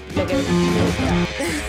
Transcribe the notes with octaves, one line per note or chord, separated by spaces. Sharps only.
G#2 D4
C#4
F3 B3
C4
G#2 C#4
C4
F3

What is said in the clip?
lo que Me gusta.